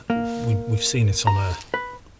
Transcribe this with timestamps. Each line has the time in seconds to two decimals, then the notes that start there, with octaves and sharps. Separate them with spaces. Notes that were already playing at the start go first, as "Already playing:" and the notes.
0.10 A#3
1.27 A#5
1.74 B4